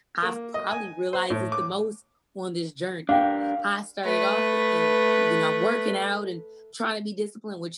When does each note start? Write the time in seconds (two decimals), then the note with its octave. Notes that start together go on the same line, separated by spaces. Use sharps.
0.22 A#3
0.54 D#5
0.71 G#5
1.13 C5
1.30 A2
1.52 D6
3.09 D4 G4 A#4 F5 G5
4.04 A3 B4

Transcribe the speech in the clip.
I've probably realized it the most on this journey. I started off and you know I'm working out and trying to be disciplined, which